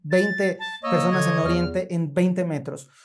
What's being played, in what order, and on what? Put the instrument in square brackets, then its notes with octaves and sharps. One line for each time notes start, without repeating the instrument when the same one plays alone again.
[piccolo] A6
A5
[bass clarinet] A#3 [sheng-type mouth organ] C#5 D#5 [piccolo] E6
[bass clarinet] D3 [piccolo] G#6
[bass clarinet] E2 [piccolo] F6